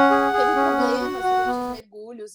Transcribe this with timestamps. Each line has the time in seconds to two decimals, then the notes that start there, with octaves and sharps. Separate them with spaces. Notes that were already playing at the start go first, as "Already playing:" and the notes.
Already playing: C#4 F#5
0.11 G#4
0.33 G#4
0.56 C#4
0.79 B3
1.01 F#4
1.23 F#4
1.46 B3